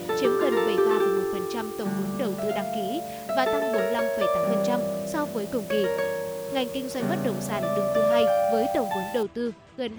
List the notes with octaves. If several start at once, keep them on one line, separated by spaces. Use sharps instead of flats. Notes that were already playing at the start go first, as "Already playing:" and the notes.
Already playing: G2 F3 F4
A4
G4
F4
A4 A#4
G4
A4
G4
D2 D3 G3
E5
F5
E5
A4
A4
A#4 C#5
C#5
D5
F2 E3 G3
C#5
A#4
C#5
E2 C#3 G3
E5
D5
D5
F5
G5
A5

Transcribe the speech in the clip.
chiếm gần 73,1% tổng vốn đầu tư đăng ký và tăng 45,8% so với cùng kỳ. Ngành kinh doanh bất động sản đứng thứ hai với tổng vốn đầu tư gần